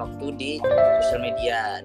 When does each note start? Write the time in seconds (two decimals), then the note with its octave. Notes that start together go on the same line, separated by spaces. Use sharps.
0.64 C5
0.71 D5
0.78 E5